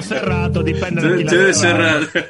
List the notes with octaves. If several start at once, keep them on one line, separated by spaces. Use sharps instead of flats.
A#4
F2 C3 D#3 G3 A4
G4 A#4
D3 G3 A#3
A4 C5
A4 C5
A2 G3 D4 D#5
F5
C5 D#5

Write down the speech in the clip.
serrato dipende da chi tu serrato.